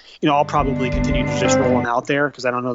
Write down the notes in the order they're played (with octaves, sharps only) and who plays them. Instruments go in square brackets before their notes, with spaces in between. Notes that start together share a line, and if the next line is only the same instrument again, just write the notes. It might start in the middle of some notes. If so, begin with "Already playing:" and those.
[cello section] G2 D3 G#3 D4
[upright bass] B3
B3
C4
B3
C4
B3